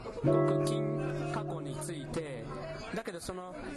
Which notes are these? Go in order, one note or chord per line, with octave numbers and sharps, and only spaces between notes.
D3 D#4 F4 G4 C#5 E5